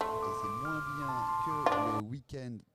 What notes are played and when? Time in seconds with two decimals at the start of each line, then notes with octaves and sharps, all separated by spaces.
0.01 A3 C6
0.23 D6
0.44 D6
0.65 F6
0.87 D6
1.02 C6
1.09 A5
1.22 A5
1.29 C6
1.51 D6
1.66 F4
1.72 D4 D6